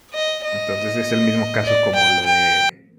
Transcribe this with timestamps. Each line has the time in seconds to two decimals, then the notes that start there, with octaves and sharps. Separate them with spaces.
0.14 D#5
0.44 D#5
1.65 D5
1.95 G5
2.26 G5